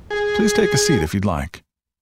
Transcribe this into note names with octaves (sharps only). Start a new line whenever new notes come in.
G#4